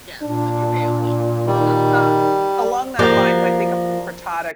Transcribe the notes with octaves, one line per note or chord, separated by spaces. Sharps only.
A#2 D4
D#3 G3
F3 A#3 F#4 G4 A#4 D5